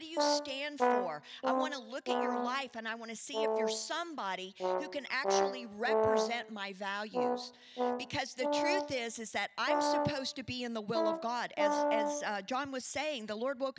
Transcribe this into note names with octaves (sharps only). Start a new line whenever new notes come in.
D4
B3
C4
B3
A3
F#3
G3
A3
B3
B3
D4
D4
E4
D4